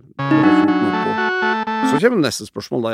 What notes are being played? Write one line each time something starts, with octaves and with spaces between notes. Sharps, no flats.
C#3
D#4
F#3 D4
F#3
A3
F#4
A3
A3
C4